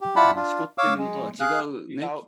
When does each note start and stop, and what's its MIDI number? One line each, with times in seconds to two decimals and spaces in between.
0.01 0.15 67
0.16 0.31 64
0.16 0.31 65
0.16 0.31 74
0.16 0.31 78
0.16 0.31 81
0.16 0.31 83
0.36 0.64 62
0.36 0.64 65
0.78 0.94 73
0.78 0.94 77
0.78 0.94 86
0.78 0.94 88
0.98 1.29 56
1.40 1.60 68
1.40 1.60 77
1.40 1.60 90